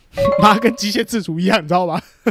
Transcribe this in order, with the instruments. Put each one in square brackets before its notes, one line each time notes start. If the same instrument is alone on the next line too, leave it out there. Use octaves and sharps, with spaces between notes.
[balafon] C#5
C#6
D5
C6
C#6